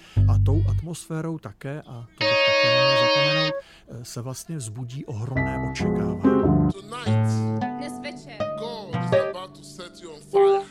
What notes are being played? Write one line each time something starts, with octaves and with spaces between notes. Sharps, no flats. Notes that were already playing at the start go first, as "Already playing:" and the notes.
G1
D#4 C#5
C2 B6
B1 F3 G#3 F#4
C#3 G#3 C4 F#4 G4
D2 G2 D3 F3
A2
B3
D#5
B2 F3
G4 C#5 D#5
G4